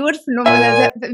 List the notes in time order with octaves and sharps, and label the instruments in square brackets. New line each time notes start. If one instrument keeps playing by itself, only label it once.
[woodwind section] A#2 [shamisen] F#3 E5 [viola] G#5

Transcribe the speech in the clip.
gjorde for noe, men det